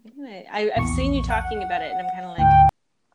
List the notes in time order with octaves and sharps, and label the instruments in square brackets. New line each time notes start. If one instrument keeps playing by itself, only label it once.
[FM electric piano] A#1 E2 C#6
F#5
[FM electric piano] D2 G#2 [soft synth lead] G5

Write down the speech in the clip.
Anyway, I, I've seen you talking about it, and I'm kind of like,